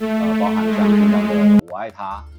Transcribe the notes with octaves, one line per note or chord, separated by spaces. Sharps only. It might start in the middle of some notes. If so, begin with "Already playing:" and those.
Already playing: A3
G#3
G#3